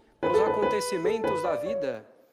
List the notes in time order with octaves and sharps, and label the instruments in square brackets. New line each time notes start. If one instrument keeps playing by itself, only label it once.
[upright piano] B4
A4
B4
B4
A4
B4
D5
C#5